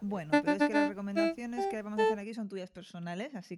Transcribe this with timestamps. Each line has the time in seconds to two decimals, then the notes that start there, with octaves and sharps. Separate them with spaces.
0.33 D4
0.47 D4
0.60 D4
0.74 D4
1.16 E4
1.57 G4
1.98 A4